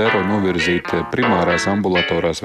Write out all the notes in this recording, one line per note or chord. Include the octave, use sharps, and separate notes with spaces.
A2 A3 B3 D4 G4
F#4 A#4 B4 C#5
A#2 F3
A1 D#2 B2 D#3 A3 C#5
F#3 A3 E4
C#4 G#4 A4 D5 F#5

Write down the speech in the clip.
eiro novirzīt primārās ambulatorās